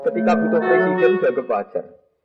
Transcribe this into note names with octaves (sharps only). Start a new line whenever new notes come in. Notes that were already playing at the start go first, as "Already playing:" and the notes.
Already playing: C#3
A3
E2
D#3
A3 F#4 A4
F#3
F#4